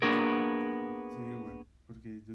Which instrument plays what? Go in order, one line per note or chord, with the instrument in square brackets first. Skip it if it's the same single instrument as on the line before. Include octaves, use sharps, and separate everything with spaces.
[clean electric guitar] A#3 B3 D4 F#4 G#4 A#4